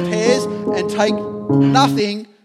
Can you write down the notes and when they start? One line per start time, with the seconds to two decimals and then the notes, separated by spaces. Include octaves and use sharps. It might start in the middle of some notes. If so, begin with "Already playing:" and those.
Already playing: F3
0.26 G#3
0.67 G#3
1.08 G#3
1.49 C#3